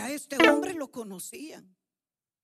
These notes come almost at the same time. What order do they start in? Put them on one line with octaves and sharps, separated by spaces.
E4 A4 D4